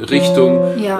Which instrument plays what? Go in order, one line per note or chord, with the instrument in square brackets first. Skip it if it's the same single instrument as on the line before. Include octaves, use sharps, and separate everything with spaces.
[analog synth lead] F3 [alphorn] C#5